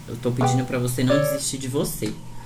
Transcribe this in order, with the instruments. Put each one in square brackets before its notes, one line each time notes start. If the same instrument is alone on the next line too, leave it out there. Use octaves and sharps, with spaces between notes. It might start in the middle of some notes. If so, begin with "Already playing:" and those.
[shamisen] G#3 B3 G4
[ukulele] A4 C#5 D5